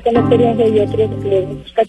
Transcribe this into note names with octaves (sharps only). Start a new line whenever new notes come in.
G#2 D3 A3 C4 G4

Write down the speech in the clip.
con experiencia y otros les gusta